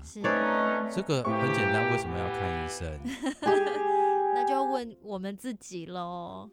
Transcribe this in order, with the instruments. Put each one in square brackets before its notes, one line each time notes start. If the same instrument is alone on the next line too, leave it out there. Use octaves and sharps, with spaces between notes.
[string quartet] A3 [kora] C4 C#5 D5 [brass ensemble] C#4 D#4 [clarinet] B4
[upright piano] A2 C5 C#6 [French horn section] E3 A#3 G4
[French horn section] E3 B3 G4
[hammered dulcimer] G4 G#4 G#5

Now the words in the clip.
是，这个很简单，为什么要看医生？那就要问我们自己喽。